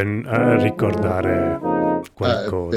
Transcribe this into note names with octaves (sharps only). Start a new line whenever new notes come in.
D3 F3 G#3 B3 D#4
A2 F3 G#3
C#3 F#3 B3 E4
F2 C#3 F3 A#3 D#4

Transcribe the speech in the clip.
eh, ricordare qualcosa.